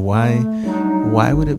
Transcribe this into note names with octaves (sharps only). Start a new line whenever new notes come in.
A3
F#3 G3 D4 D#4
G1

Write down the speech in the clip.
why why would it